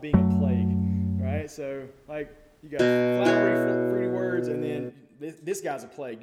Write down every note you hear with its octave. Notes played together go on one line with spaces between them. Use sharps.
F#2 F#3 A3
B2 G#5 A#5
E4 F#4 G#4 C#5